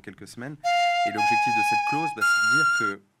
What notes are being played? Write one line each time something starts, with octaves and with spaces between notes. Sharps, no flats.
F5
G#5
F6